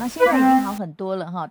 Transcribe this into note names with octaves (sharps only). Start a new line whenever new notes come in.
B4
A#3
C4